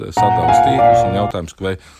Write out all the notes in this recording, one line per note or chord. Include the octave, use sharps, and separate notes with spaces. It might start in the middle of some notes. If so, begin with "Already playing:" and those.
A#2 F#5 A#5
F#5
A#2 F5 G#5
A#2 D5 F5
A#2